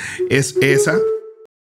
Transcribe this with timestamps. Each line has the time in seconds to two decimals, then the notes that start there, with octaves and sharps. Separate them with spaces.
0.19 F#4
0.56 F#4
0.68 F#4
0.74 G#4
0.91 A4